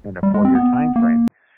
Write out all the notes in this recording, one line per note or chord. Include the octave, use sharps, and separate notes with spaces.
G3
G#3
C4
B3
A#3